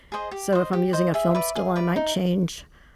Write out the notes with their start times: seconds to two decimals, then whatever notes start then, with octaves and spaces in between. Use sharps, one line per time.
0.12 G#4 C5 D#5
0.31 G4
0.53 C5 D#5
0.73 G4
0.93 C5 D#5
1.14 G#4 E5
1.35 B4 D5
1.55 G#4
1.76 B4 D5
1.96 D#4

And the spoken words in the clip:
So if i'm using a film still i might change